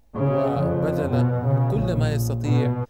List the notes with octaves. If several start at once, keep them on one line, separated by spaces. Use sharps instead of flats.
C#3
F2
B2
C#3
A#1
B2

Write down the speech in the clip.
وبذل كل ما يستطيع